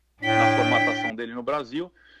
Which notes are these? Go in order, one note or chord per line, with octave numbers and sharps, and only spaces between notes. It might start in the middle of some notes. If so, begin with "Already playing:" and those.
A2 D4 G5 B6